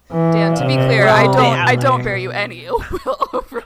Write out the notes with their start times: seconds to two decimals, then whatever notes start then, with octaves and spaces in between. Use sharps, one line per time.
0.13 E3
0.63 C3
1.14 C3
1.65 B2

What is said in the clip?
Dan, to uh, be man. clear, well, I don't, I don't bear you any ill will over.